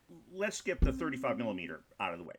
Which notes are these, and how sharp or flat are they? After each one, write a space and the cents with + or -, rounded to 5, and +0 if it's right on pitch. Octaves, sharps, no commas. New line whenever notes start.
C4 +10